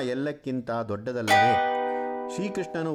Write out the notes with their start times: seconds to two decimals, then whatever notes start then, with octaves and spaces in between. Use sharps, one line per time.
1.28 B3 D#4 G4 B4